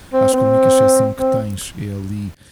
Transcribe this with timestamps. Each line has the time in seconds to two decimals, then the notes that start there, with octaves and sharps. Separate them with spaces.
0.13 C4
0.33 C4
1.19 C4